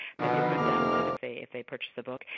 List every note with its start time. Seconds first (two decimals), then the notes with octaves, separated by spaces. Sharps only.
0.19 B2 D3 D#3 F3
0.58 F1 A#3 D6 F6